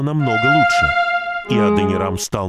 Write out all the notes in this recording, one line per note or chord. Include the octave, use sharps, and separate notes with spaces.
F5
G#3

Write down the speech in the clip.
намного лучше, и Аденирам стал